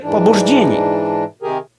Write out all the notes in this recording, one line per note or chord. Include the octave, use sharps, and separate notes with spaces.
G#2 E3 D4
C3 D#3 G4 G#4 A#4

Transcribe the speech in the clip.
побуждений.